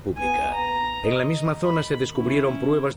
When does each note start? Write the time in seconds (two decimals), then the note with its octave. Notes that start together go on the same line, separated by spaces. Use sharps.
0.17 B3 G#5
0.53 A#5
1.06 D#5
1.65 B5
2.14 C#4 E4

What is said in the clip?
pública, en la misma zona se descubrieron pruebas